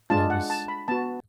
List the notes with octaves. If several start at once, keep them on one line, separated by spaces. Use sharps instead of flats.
G#3 D4 F4 A5
F#5
A5
B5
B3 F#4 A5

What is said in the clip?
glaube ich, eine